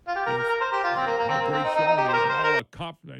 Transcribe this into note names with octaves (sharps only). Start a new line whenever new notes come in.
F4
G4
A#4
A#4
A#4
C5
G4
F4
C4
A#3
A#3
C4
A#3
C4
D#4
D#4
D#4
G4
C5
A#4
C5
A#4